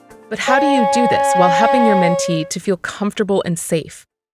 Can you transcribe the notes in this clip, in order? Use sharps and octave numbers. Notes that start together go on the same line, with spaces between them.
C#5 G#5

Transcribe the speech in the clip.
But how do you do this while helping your mentee to feel comfortable and safe?